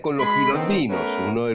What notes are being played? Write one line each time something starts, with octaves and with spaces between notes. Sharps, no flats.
G#3 B5
D3 D#3 B3 C4
A3 B3 C#4 A#4 B4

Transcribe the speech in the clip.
con los girondinos, uno de